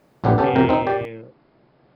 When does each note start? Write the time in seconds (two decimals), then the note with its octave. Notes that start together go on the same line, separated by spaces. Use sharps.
0.24 A#1 A2 D3 B3 G4 B4
0.38 B3 C#4 G4 A4
0.55 F2 C3 A#4 G5
0.69 C4 D#4
0.87 G4 D5